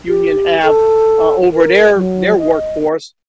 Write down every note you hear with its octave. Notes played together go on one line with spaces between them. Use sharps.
G4
A4
A#4
F#3
D#5